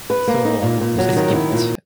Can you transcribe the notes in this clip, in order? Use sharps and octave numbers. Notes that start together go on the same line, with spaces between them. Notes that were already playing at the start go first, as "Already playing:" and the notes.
B4
A#3
D#4
A#2
A#2
F#3
D#3
E4
A#2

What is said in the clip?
So, es, es gibt.